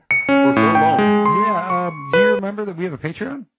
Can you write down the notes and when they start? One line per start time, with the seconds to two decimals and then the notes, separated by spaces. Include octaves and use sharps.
0.11 C#7
0.29 C#4
0.56 A2
0.75 G5
0.98 G#3
1.25 C6
1.70 C#6
2.13 B4